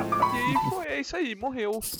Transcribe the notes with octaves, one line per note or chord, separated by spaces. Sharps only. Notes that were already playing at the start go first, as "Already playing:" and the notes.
Already playing: A2 F3 G#3 C4
D6
B5 C#6
A5 B5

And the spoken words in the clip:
E aí foi, é isso aí, morreu.